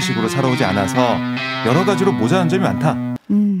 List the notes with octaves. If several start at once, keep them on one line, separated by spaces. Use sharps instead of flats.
F#3
F3
D#3
C3
C3
B2
C3
B2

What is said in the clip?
식으로 살아오지 않아서 여러 가지로 모자란 점이 많다. 음.